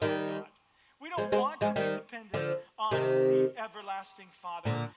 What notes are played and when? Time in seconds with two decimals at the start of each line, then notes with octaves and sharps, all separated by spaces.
0.02 D#3 G3
1.17 F3 G#3
1.32 G#3 C4
1.61 F3 G#3
1.76 D#3 G3
2.34 D3 F3
2.91 C3 D#3
4.65 A#2 D3